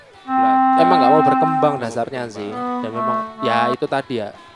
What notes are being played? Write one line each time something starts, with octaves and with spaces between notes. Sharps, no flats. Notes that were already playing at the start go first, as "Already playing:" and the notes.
C4
B3
A3
A3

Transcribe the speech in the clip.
belajar emang nggak mau berkembang Nggak mau dasarnya berkembang. sih dan memang ya itu tadi ya